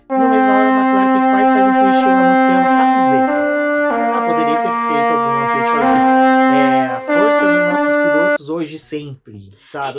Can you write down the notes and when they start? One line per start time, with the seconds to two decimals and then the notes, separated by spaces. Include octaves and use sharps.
0.11 C4
2.01 C4
2.64 C4
3.28 D4
3.91 A#3
4.55 A#3
5.82 C4
7.08 D4
7.40 D4
7.72 D4